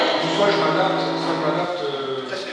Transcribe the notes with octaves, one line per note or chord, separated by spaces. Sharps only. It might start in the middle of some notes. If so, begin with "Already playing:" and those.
E3 C#4 E4 G4 A#4